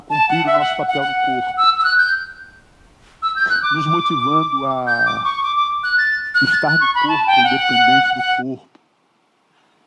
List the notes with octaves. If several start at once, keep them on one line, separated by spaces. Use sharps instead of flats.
A5
F#5
E5
F#5
F#5
F#5
E6
E6
F#6
G6
E6
G6
F#6
D6
G6
D6
C#6
D6
D6
F#6
A6
F#6
A6
F#6
C#6
B5
A5
G5
F#5
F#5